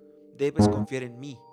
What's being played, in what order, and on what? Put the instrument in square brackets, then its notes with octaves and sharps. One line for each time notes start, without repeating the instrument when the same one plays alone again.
[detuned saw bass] G#2